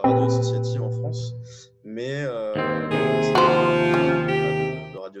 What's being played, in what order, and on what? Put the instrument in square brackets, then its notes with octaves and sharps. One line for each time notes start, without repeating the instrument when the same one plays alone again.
[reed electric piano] A#2 G4 B4 [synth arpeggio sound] C4
[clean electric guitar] D#2 C4
[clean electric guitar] D#2 A2 C3 [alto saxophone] G#4
[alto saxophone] F3 [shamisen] F#4 C5
[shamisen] C#4
[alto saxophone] G4